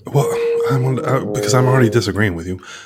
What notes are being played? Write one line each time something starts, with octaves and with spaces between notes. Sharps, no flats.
A#4
D#3
G#2